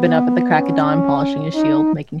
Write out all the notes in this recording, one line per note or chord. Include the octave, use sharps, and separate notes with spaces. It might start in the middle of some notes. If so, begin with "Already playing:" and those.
Already playing: B3
C#4
D#4